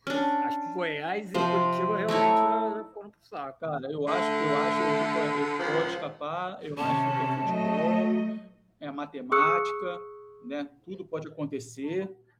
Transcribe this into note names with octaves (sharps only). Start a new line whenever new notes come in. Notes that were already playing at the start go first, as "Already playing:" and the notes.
C#4 D4
C3 F3 C5
A3 D#4 E4 C#5
D3 A3
A3
C#2 F3
C3 C#4 A5
F#3 A3 D#5
G#4 C#6 D#6 E6 F#6 C#7